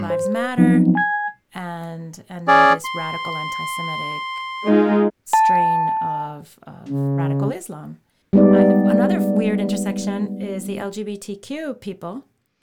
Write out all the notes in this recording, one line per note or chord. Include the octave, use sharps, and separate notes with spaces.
C5
F3 F#3 B3 C4 D#4
G#5 G#6
C#4 G#4 D5
C6
G#3 D#4 F4
A5
C#3
G3 G#3 B3 D#4 D5